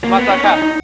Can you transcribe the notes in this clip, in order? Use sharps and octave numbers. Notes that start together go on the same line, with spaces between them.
A#3
B3
C#4
D#4
D#4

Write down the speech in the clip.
Com umas AK.